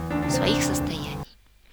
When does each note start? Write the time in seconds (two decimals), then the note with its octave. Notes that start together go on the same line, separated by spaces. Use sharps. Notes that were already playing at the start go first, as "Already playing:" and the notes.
Already playing: E2
0.10 D2 D4
0.22 D4
0.28 C3
0.34 C4
0.46 D2 D4
0.63 D2
0.80 G1
0.98 D3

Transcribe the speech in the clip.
своих состояний,